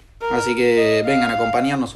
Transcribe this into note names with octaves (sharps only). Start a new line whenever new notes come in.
A#4
D#5
F5